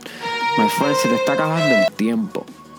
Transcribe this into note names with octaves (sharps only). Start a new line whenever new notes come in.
A#4
C5
E5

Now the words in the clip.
My friend, se te está acabando el tiempo.